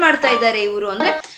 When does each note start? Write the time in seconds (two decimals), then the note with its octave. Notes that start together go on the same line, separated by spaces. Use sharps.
0.23 A#4 D5
1.00 D#4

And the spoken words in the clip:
ಮಾಡ್ತಾ ಇದ್ದಾರೆ ಇವರು ಅಂದ್ರೆ